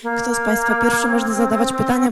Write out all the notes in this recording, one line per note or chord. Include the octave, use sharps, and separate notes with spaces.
A#3
C4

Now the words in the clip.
Kto z Państwa pierwszy może zadawać pytania,